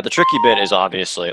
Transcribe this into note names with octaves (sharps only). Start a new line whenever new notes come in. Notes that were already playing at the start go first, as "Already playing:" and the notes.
C6
A#5
G5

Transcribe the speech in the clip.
the tricky bit is obviously,